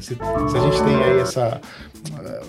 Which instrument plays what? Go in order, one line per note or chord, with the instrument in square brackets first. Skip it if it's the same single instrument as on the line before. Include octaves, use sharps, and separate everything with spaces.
[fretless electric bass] G1 [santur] E4 A4
[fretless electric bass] D#1 C#2 D4 [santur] C#6 D6
[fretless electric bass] A1 [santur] F#3 G#3 A4
[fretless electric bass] C2 A3 [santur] D4 F#5
[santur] A#4 C5 E5
[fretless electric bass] F3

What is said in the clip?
Se, se a gente tem aí essa.